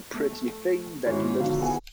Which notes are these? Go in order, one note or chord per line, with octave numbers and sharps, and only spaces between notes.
A3
G#2 B2 D#3 C#4 E4 F#4
B2 D3 D#3 F3 D#4 F5
B3 E4 G#4 F#5 G#5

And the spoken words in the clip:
Pretty Thing That Lives